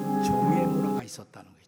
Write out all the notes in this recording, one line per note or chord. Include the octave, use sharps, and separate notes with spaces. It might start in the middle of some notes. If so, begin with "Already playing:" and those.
Already playing: D3 G3 C4 G#4 G#5
D3 G3 C4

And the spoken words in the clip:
정의 문화가 있었다는 거예요.